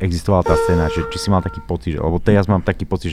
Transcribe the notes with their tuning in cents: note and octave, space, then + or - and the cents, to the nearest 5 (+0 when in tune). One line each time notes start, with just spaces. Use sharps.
A#4 -35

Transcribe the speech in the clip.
existovala tá scéna, že, či si mal taký pocit, že, lebo teraz mám taký pocit,